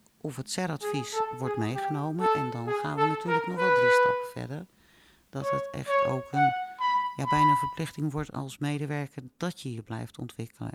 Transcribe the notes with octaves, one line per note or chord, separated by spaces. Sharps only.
G#4
A4
G#4
G4
A4
G#4
A4
A#4
B4
C#5
C#5
F#5
B5
B5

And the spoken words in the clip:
of het CER-advies wordt meegenomen. En dan gaan we natuurlijk nog wel drie stappen verder. Dat het echt ook een, ja, bijna een verplichting wordt als medewerker dat je je blijft ontwikkelen.